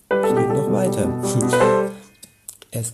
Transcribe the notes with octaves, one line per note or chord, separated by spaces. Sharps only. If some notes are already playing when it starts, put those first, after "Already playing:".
G3 B4
A4
B2
G4
G3 A4
B2
G3
B2
G3
B2
B4
G3 A4 C5